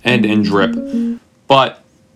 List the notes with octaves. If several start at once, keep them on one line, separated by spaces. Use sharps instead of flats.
G#3
G#3
F3
A#3
C#4
A#3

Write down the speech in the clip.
and in drip. But